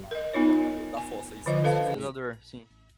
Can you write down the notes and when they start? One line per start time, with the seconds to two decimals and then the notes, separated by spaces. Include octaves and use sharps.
0.11 A#4 D#5
0.33 B3 D#4 F4 C#5
0.97 G#5
1.46 D3 F3 F4 C5 D#5
1.64 A4 B4 F5 A5